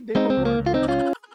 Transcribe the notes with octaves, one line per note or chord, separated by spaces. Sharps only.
G#3 C4 D#4
C4
C#2
A#3
C#2
F4
C4 D#4
C#2
C#4 F4